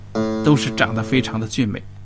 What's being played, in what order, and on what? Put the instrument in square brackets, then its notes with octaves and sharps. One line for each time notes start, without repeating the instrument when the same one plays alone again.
[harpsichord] A2